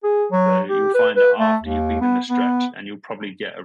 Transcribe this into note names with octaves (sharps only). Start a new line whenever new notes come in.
G#4
F#3
G4
B4
B4
A3
D#2
B3
B3